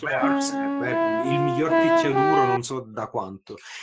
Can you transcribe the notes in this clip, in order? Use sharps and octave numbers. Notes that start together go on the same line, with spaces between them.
C#4
C#4
E4
F4
E4
G4